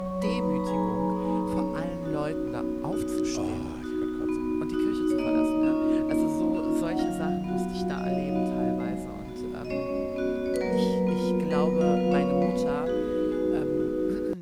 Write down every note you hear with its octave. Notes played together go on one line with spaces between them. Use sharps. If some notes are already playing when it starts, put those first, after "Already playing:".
Already playing: F#3 C#5 C#6
A#3 D#4 B4 B5
A#5
F#3 G#4 G#5
A#3 D#4
B3 C#4 C#5
D#4 F#4
B3
D#4 F#4
B3
D#4 F#4
B3
D#4 F#4
C#5
A#3 D#4 D#5
C#4 F4
A#3
C#4 F4
F#5
F#3 F4 F5
B3 F#4
F#3 F5
D#5
C#5
D#4 D#5
B3 F#4
G#3
B3 F#4
D#5
G#3 C#4 C#5
B3 F#4
C#5
B4
F#3 A#3 A#4
B3 F4
F#3 B3 B4
F4 F5
B3 F4
C#4 C#5
G#3 B3 B4
D#4 F#4 G#4
G#3 F#4
D#4 F#4